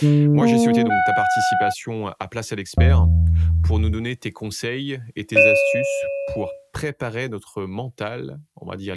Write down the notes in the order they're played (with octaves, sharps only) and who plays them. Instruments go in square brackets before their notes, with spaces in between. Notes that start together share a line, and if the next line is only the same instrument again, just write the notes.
[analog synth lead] D3
A#3
F#5
[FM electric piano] E2
[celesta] C#5 D#7 E7